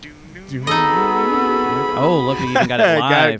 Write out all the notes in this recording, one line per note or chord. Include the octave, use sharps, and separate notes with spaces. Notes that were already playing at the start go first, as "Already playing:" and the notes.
B3 D#4 F#4 G#4 A4 D#5 B5